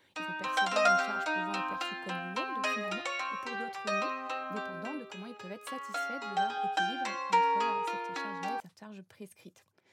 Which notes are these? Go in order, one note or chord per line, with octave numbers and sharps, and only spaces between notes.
D#4
C4
G5
F5
C4 D#5
F5
G4
D#4
C4
F4
C4
C4
G#4 D#5
F4
C#5
C4
G4
G4
D#5
C4
C4
G4
G4
G#4
G#4
C#4
C#4 F5
G#4
G5
G#4
F4 G5
C#4 C5
C#4 A#4
G#4
F4
C#4
G4